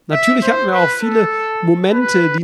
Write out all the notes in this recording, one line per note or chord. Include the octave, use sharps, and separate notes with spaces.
E5
C5
B4
A4
B4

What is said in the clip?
Natürlich hatten wir auch viele Momente, die